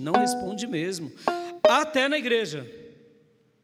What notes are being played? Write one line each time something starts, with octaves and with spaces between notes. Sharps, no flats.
B3
F4
D#5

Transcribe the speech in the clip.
não responde mesmo. Até na igreja.